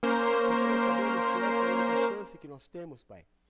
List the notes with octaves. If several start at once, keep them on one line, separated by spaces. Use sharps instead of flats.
A#3 C#4 A#4 C5